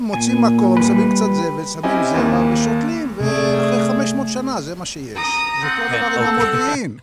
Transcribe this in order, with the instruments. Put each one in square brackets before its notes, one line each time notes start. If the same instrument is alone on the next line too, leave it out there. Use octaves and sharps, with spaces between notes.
[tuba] A#2 [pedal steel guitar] G#5
[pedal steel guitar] G3 B4
[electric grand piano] C4 C#4 E4 G4 D#5 G#5
D#2 A#3
[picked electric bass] C3 [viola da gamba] A3 [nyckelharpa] G#4 D5
[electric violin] A#5 D#6
[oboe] C4 [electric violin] F#5
[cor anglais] A4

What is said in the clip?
מוצאים מקום, שמים קצת זבל, שמים זרע ושותלים, ואחרי 500 שנה זה מה שיש. אז אותו כן, הדבר עם אוקיי. המודיעין.